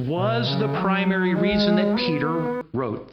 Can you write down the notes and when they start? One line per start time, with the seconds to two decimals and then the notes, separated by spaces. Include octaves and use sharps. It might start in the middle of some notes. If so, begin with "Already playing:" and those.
0.17 B2
0.47 C#3
0.77 F#3
1.36 G#3
1.96 B3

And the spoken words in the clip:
was the primary reason that Peter wrote